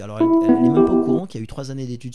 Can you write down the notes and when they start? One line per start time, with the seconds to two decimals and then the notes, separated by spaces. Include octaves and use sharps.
0.21 E4
0.49 B3
0.77 G4